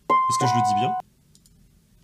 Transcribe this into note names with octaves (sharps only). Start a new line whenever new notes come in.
C6
F#5 B5